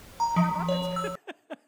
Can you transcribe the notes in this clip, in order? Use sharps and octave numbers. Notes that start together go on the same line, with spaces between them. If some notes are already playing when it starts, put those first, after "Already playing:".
A#5
F3
C#5
E6